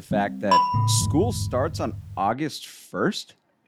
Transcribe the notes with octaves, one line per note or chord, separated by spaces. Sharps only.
G3 C4
B5
A2 C#3
G1 E2 G#2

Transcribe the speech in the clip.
fact that school starts on August 1st?